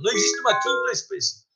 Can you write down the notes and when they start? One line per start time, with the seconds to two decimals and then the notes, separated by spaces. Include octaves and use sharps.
0.13 E4 G#4 D6 B6 C#7
0.34 G#6
0.49 G5 C6 F#6 G#6 C#7
0.65 F#4 A#4 B4 C6 F6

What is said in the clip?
Não existe uma quinta espécie.